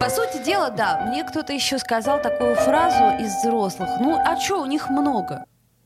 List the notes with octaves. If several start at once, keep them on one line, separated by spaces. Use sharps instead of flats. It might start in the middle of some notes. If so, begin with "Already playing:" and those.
Already playing: C5
F#5
D#5
G5
F#5
D5
D5
D5
D#5
F#5
G5
F#5
G5
F#5
G5
F#5
F#5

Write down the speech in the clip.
По сути дела, да. Мне кто-то еще сказал такую фразу из взрослых. Ну, а что, у них много?